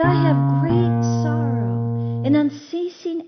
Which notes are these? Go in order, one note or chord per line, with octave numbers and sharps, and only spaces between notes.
C#3
A#2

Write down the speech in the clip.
I have great sorrow and unceasing